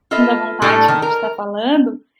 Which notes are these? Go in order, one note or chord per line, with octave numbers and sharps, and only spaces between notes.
F4 A4 B4 D#5 E5
A2 G3 A3 D4 A4 D5
D#3
A#4